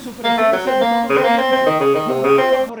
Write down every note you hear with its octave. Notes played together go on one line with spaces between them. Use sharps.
A#3
A3
F#3
C4
A#3
C#3
C4
A#3
C4
C4
D#3
C#3
D#3
C3
C#3
C4
C4